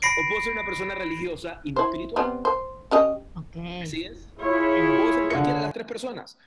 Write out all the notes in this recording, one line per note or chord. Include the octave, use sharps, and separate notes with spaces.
B5 A#6 C7 D7
E4 C5
G3 B3 C4
C5
C#4 G4 D#5
E4 F4 G#4 C#5
D3 C#7